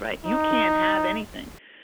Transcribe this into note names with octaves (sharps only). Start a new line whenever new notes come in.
D#4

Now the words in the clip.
right. You can't have anything